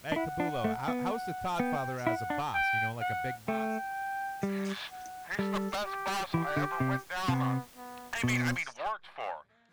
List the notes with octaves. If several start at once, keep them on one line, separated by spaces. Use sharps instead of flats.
D4
E4 F#5
D4
A3
B3
F#5
B3 G5
E4 F#5
D4
G5
F#5
A3 G5
G3
F#5
G3 A4
G4
E3 G4
D3
C3
C3 B3
B3
B2 C4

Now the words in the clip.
Hey, Capullo, how, how's the Todd Father as a boss? You know, like a big boss? He's, he's the best boss I ever went down on. I mean, I mean, worked for.